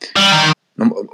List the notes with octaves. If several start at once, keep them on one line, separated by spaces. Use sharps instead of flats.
G3
D#3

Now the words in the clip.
No